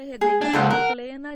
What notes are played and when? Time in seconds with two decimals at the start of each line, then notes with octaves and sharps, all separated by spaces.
0.21 G#4
0.41 D4 G#5
0.53 C#2 A4 C5 F#5
0.70 A#4 F#5